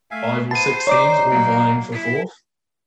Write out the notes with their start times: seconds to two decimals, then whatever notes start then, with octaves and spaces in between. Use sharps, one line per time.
0.11 A3 E5 F5 G#5
0.51 B3 E4 C5 A5 D#7
0.87 D#4 C#5 D5 D6
1.29 F#3 A#3
1.92 E4